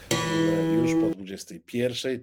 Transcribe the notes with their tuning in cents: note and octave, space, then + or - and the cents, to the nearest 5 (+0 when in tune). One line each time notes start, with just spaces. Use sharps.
E3 -15